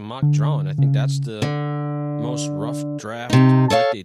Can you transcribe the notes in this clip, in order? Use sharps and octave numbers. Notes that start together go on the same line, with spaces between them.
D3
C#3
D3
C3 D#4
A4 C#5 E5 F5